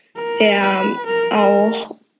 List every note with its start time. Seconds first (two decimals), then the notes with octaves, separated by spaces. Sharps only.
0.16 A#4
0.61 B4
1.06 A#4
1.36 A#4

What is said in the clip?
der auch